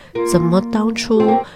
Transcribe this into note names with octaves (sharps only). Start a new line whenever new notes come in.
A#3 F4
G4
C4 F4
A#3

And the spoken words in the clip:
怎么当初